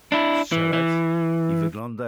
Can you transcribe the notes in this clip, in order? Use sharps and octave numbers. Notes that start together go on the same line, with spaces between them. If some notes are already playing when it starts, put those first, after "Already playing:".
D4 E4
E3
E3